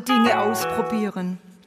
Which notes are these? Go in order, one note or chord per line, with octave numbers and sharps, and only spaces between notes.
G#4
A2 F#4
E3